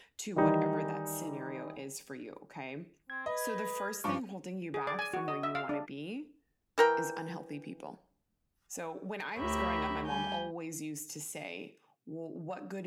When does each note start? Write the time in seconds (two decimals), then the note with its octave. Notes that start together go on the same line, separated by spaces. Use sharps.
0.36 D#3 E3 G3 D#4 D5
3.10 C4 G#6
3.26 B4 D#5
4.04 G2 F3 G3 C#6 D6
4.74 G#4
4.87 D5
4.99 G#5
5.13 F#4
5.28 D#5
5.43 E5
5.55 F5
5.69 D4
6.78 E3 A#4 G5
9.37 D2 G4 A#4 C#5 E5 B5
10.05 G3 G#5 G6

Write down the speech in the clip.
to whatever that scenario is for you okay? So the first thing holding you back from where you want to be is unhealthy people. So when i was growing up my mom always used to say well what good